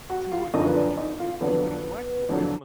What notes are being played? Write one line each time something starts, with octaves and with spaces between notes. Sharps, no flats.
F#4 F#5
F4 F5
F#2 D3 F3 A#3 D4 D#4 D#5
B4
D4 D5
D#4 D#5
F4 F5
F2 D3 F#3 B3 D4 B4
F2 D3 F#3 D4